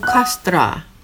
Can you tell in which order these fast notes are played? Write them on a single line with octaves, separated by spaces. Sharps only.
F#6 F#5 D#6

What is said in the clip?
костра.